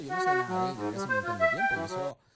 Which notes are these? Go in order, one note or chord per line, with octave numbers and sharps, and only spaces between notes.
F#4
F#4
F#3
G#2
G3
C5
F4
E5
G5
E3
F#3